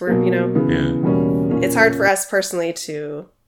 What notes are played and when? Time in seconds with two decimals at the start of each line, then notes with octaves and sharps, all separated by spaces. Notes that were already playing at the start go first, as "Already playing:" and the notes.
0.07 B2 F#3 A#3
0.55 C#3 E3 B3
1.03 E2 B2 G3 A#3 C#4
1.50 A#2 A#3 C#4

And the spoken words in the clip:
We're, you know, Yeah. It's hard for us personally to